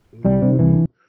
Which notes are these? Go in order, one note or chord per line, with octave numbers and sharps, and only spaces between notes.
C2 G3
C3
C2 E3